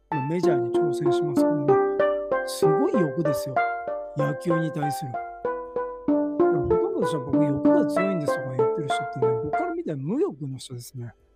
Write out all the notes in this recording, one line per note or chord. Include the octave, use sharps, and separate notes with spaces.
A5
F4
F4
F4
D4
G4
D5
C5
G4
C5
D5
F5
D5
C5
C5
G5
F5
B4
B4
D4
F4
A4
B4
D4
D4
E5
C5
A4
F5
A4
F5